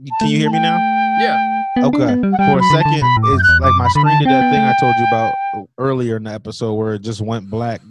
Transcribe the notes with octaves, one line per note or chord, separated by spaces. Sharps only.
A5
A3
A5
G5
B3
D4
B3
G3
F#5
G3 G5
F#3
B5
D3
A5
D3
B2 B5
A2
D6
F#2
G6
F#6
E2
F#2 D6
B5
D3 B5
A5
C4 G5
B3
A3